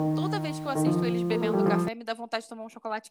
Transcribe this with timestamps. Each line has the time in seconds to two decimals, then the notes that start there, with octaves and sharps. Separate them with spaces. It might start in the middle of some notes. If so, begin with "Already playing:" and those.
Already playing: D#3
0.75 D#3
0.86 F3
1.30 A#3
1.42 A3
1.53 G3
1.66 F3